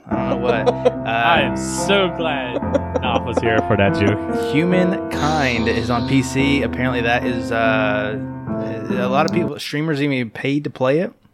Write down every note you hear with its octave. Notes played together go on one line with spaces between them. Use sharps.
C2
C3
C3
C2
F3
C3
F2
F2
F4
E3
A#3
E3
E2
E2
C3
E2
C3
C4
C3
C3
A2
G3
A2